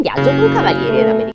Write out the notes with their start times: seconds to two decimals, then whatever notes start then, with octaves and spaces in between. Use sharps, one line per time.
0.17 F#1 C#3
0.87 A3